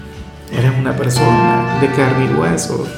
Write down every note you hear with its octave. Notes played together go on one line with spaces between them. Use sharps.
B2 A#3 F4 A5
G4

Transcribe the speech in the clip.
eres una persona de carne y hueso,